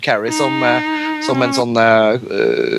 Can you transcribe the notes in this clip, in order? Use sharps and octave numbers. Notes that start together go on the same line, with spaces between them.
D#4
C#4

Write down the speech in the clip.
Carrey som, eh, som en sånn